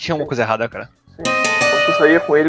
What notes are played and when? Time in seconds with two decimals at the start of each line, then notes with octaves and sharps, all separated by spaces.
1.25 C4 D#5
1.44 G#3 A4
1.61 D5 F#5